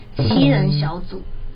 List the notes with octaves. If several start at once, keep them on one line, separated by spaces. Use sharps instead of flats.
C3
G#2
A3
F3
D3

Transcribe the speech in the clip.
七人小组，